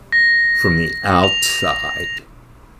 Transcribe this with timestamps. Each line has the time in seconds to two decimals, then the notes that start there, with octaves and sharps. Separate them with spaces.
0.12 A#6
1.24 F7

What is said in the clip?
from the outside